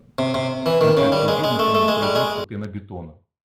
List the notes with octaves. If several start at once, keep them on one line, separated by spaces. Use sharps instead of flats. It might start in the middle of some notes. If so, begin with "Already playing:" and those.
C3
C3
E3
D#3
C#3
G3
G#3
G#3
A3
A3
G#3
G3
G#3